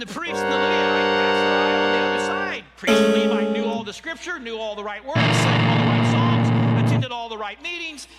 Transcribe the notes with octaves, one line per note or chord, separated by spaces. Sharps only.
G2 D4 A#4 C5 C#5 F#5
G#3 A3 C#4
A#2 D3 E3 A3 A#3